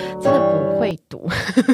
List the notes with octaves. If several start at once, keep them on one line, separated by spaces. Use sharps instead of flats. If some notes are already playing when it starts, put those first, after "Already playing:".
Already playing: D2 F#3
G2 E3 G3 C#5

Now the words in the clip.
真的不会读。